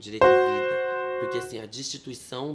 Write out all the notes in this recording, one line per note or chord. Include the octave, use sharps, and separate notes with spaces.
F#4 C5